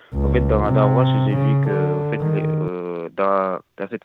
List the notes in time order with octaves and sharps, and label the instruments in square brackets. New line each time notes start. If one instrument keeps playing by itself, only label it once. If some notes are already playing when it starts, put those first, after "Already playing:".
[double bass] C#2
C3
C#3
D3
D#3